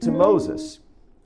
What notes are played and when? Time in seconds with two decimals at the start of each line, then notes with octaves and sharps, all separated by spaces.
0.02 A#3
0.08 C#4
0.15 C5
0.21 D4
0.27 D#4